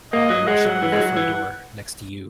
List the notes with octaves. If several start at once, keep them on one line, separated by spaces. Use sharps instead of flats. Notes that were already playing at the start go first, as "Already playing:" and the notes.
A#3 D#5
F#3
G#3 F#5
F#3
E3
G#3
F#3
E3